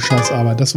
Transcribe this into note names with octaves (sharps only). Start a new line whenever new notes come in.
B4
G#4
D5
C5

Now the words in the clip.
Scheißarbeit. Das